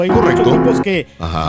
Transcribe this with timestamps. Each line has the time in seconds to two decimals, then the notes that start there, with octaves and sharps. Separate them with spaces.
0.09 E2 F#4
0.23 F4
0.37 F#4
0.51 C3 E3 A3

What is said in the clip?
Hay Correcto. muchos grupos que Ajá.